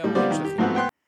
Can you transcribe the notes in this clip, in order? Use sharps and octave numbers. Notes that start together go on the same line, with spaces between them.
A2 G3
G3 A#3 B3 F4 C5 D5
D#3
G4
G#2 F3 A3 B3 C4 F#4
B3 G5 C6 F#6